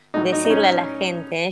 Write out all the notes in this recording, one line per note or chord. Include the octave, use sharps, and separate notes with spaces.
A2 F#3 D#4
D#4
D#4
C#4